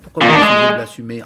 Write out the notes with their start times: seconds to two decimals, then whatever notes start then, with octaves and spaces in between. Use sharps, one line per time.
0.21 A#2
0.28 D#3
0.35 D4
0.42 G#3